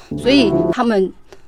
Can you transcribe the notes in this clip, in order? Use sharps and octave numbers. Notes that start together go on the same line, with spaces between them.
D2
G4
E4 F#4
D3 F3